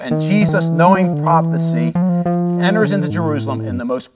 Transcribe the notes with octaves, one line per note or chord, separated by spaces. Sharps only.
D#3
E3
D#3
E3
G3
F#3
F3
D3
D#3
E3
F3
F#3
F3
F3
C#3
D3
G#2
A2
F#2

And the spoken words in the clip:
And Jesus, knowing prophecy, enters into Jerusalem in the most